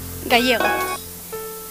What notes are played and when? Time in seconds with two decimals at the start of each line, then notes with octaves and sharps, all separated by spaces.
0.39 G6
0.60 F#4 G#5 C#6